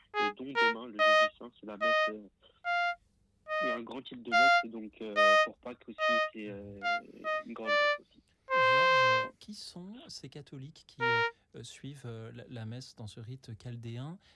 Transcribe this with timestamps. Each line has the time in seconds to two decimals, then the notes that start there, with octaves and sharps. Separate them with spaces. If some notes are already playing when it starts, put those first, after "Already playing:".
0.15 G#4
0.56 A#4
0.99 D#5
1.82 D#5
2.66 F5
3.49 D#5
4.33 F5
5.17 D#5
6.00 D#5
6.84 F5
7.25 D#5
7.67 D5
8.50 C5
11.01 A#4